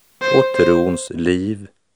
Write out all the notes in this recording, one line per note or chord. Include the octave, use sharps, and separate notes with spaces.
C5
C5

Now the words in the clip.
och trons liv